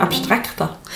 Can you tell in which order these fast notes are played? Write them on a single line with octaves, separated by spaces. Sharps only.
F3 F#3 D#3 C4